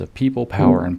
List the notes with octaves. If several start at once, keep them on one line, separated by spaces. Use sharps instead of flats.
D3 G3 B3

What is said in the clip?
of people, power, and